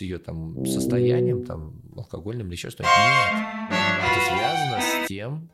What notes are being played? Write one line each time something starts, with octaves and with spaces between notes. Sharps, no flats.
C2
B2
C5 D#5 F5 C6 C#6
A3
G2 F3 D4 C#5 E5
F4 F#4 B4
F#5 G5
B3 D#4 E4